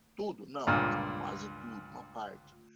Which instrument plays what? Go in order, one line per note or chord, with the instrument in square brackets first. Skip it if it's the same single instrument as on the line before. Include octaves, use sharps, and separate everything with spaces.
[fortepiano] C#2 G2 A#2 F6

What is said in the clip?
Tudo? Não, quase tudo, uma parte.